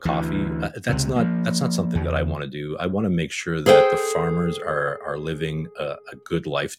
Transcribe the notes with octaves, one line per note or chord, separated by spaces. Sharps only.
D2 E3
C#2 C3
F3 A#3
E2
G#4 A4 C5 F5 G5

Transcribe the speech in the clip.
coffee uh, that's not that's not something that i want to do. I want to make sure that the farmers are are living a, a, good life